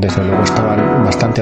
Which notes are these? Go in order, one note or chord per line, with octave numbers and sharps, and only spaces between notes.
F2
D3 F#3 B3 E4
F2
D3 F#3 B3 E4
F2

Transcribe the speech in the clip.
desde luego estaban bastante